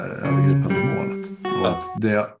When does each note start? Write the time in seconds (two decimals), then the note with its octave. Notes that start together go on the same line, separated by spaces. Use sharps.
0.25 C#3
0.70 G3
1.45 F#4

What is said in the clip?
övergripande målet. Och att det